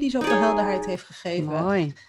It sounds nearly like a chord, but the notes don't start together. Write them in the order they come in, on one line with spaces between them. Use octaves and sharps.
D#4 D5 G#4 C#5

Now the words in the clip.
die zoveel helderheid heeft gegeven, Mooi.